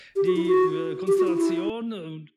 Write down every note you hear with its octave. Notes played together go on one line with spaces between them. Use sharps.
G4
F#4
E4
F#4
G4
F#4
E4
E4